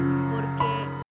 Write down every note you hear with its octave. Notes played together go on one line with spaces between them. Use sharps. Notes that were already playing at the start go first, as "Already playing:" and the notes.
Already playing: F#2 C#3 F3
B5